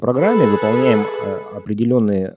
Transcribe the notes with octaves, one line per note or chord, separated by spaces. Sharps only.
G#4 A4 B4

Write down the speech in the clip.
программе, выполняем определенный